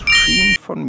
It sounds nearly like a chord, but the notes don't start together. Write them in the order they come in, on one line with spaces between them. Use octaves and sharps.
D7 F7 A#6 G7